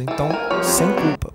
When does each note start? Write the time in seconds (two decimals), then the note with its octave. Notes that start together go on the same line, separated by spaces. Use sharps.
0.08 E3 A4
0.30 A#4 G#5
0.51 F3 G3 C#5
0.66 F2
0.78 C3 B3
0.97 C#3 F#3 D4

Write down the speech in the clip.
Então, sem culpa.